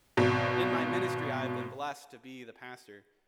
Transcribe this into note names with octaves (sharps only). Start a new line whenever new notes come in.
G#1 B2